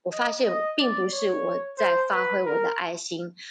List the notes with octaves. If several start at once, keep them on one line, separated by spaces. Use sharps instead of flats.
D#5
D#5
D5
C#5
C5
B4
A#4